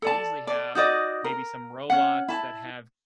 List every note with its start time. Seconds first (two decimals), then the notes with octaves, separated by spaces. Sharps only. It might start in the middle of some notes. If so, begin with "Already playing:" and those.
0.02 A4 D5 A5
0.47 D5
0.75 D#4 F#4 D5 D#5
1.24 A#4
1.90 C#4 F#5
2.28 E4 A5